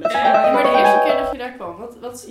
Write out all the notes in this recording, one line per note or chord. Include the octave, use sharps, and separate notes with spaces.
E5
G#5
G5
E5
D#5
B4
C#5
G5
G#5
G5
E5